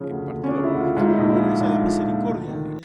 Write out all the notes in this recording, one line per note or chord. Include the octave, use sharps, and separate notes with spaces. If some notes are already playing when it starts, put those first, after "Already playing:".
Already playing: C#3 F3
D2
D2
C#4
D4
C#3
E4
D2
F4
G#2 F4
E4
A#1 D#4
E4
F3
G#2 D4
F3
A#1
D2
D#3